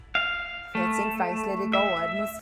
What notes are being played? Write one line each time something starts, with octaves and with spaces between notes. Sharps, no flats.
F5
A3
E5